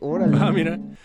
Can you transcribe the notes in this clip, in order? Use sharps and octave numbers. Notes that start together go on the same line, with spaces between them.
D3 G#3 A#3 C#4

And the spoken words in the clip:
Órale. ah, mira.